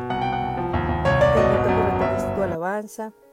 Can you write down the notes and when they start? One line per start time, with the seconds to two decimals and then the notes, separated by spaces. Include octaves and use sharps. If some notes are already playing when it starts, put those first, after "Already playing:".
Already playing: B2
0.10 C2 F#5
0.22 C2 G5
0.33 F#5
0.42 C2
0.57 F3
0.73 D#2
0.89 D#2
1.05 C2 C#5
1.21 C2 D5
1.37 B2 D#5
1.53 G#1
1.69 F#2
1.84 F#3
2.00 G1 E5
2.16 G1